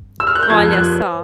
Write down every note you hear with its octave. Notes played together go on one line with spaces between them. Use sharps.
E6
F6
F#6
G6
F2 G#6
F2
F#6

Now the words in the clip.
Olha só.